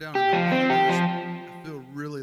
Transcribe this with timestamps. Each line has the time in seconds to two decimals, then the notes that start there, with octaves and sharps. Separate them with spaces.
0.15 G4
0.33 F3
0.52 C4
0.70 G4
0.89 F3